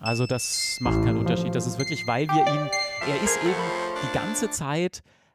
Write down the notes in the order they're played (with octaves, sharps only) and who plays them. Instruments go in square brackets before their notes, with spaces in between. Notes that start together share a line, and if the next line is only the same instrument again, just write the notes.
[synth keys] E7
C7
A1
F3
C7
G4
D5
C7
[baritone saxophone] F3 [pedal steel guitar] F4 A4 E5
[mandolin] G#4 A#4
[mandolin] A3 [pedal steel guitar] A4 F#5
[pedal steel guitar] C5 C#5 B5
[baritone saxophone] D4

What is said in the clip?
Also das macht keinen Unterschied. Das ist wirklich, weil wir ihn, er ist eben die ganze Zeit